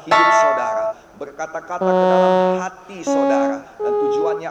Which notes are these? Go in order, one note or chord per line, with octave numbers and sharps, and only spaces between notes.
E5 A5 C#6 F6 A#6 C#7
F#3
C#4
G#4